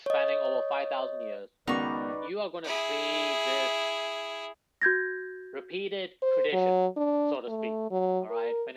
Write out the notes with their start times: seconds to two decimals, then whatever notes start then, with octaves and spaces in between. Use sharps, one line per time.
0.06 C#5 D#5
1.67 C#2 D#3 B3 D#4 F#4 B4 D5 C#6
2.64 E4 G#4
4.82 F#4 G6 G#6 A#6
6.22 C5
6.53 F#3
6.97 D4
7.48 A3
7.91 F#3
8.30 A#4